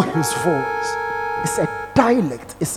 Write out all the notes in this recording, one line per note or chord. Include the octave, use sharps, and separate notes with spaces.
A4 A#4 G#5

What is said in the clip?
his voice. It's a dialect, it's